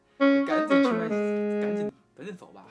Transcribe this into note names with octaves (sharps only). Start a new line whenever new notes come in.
C#4
D#4
C#4
B3
A3
G#3